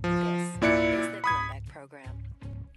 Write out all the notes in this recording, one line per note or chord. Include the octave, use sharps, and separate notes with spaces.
F3
A#2 E4 D5 F#6 C#7
B5 D#6 G#6